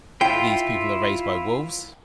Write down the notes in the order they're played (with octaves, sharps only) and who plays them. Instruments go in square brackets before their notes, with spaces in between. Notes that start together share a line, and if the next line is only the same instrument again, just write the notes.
[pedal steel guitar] E4 F4 [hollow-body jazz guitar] G5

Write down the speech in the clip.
these people are raised by wolves.